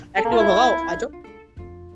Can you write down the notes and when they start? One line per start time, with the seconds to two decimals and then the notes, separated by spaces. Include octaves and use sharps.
0.18 A4
0.25 A#3
0.32 F4
0.40 E4